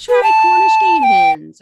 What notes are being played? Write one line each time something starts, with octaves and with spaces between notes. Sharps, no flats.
B4
A5
A5
G5